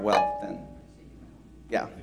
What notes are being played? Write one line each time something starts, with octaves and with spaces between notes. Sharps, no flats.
D5 G5 G#5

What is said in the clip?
Well, then, yeah,